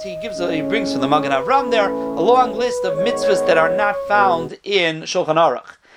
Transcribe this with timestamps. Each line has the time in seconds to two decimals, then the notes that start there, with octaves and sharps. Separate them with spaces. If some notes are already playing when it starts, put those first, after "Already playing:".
Already playing: D#5
0.36 A2 G#3 C#4
0.98 C#5
1.30 B4
1.62 E3 A3 C#4
2.23 B4
2.55 B4
2.86 D#3 G#3 B3 C#5
4.11 B2 G#3 B3 B4